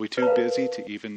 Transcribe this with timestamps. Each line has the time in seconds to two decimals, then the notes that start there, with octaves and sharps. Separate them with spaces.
0.17 B4
0.22 A5
0.27 F5
0.32 A#4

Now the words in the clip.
we too busy to even